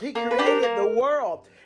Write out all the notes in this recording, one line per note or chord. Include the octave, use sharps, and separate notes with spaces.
A#3
B4
D4 G4
A#4
A#3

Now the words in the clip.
He created the world.